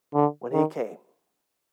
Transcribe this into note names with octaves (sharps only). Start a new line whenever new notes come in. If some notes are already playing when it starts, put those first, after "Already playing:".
D3
D#3